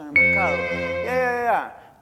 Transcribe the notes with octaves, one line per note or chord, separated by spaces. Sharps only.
F2 F3 C5 C#7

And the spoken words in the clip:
en el mercado. Ya, ya, ya.